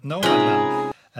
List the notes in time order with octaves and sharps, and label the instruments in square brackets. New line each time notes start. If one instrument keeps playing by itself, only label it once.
[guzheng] C3 G#3 C#4 [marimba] D#4 F4 [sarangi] G#4 [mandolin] A#4 B4